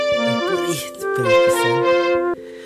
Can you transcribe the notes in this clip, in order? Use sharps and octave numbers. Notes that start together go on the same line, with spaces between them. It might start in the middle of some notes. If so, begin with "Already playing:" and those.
Already playing: D5
A#3
F4
G4
F4
G4
F4 C5
A#4
C5